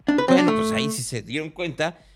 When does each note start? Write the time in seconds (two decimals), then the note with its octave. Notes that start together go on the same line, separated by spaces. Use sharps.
0.08 D4
0.18 B4
0.28 C4
0.38 D4
0.48 A3